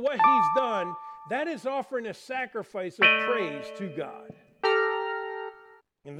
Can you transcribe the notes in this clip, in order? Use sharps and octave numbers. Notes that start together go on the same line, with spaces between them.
A5 D6
A3 D5 D#5
G4 A4 A#5 F6